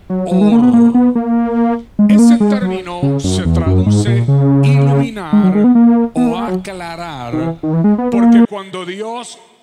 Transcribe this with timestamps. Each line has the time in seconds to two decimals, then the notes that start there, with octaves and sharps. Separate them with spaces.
0.10 F#3
0.31 F#3
0.41 G#3
0.52 A#3
0.62 B3
0.73 A#3
0.94 B3
1.15 A#3
1.99 G#3
2.10 G#3
2.19 A#3
2.40 G#3
2.62 F#3
3.02 C#3
3.24 F#2
3.45 E2
3.66 F#2
3.86 G#2
4.07 A#2
4.28 C#3
5.33 G#3
5.43 F#3
5.55 G#3
5.64 B3
5.75 A#3
6.17 B3
6.27 A#3
6.37 A#3
6.48 F#3
7.33 D#3
7.42 E3
7.63 D#3
7.73 E3
7.84 G#3
7.98 B3
8.13 A#3